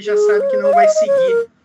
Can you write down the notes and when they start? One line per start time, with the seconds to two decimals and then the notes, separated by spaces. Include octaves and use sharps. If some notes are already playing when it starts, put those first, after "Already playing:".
0.06 G#4
0.40 C#5
0.50 C5
0.62 C#5
0.73 F5
0.84 D#5
0.95 D#5
1.07 C#5
1.18 C5
1.28 A#4